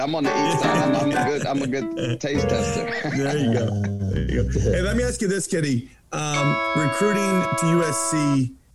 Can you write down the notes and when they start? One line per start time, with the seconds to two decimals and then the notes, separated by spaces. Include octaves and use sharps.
0.24 G#3 F#4 G4 A4 C#5
0.63 D#3 E3 G3 G#3 A#3 D4
1.13 F3 G3 B3 F#5
1.81 E4
2.35 C2 F2 G3 G#3 A#3 A4 B4 C#5
4.13 B1 C3
6.35 E4 C#5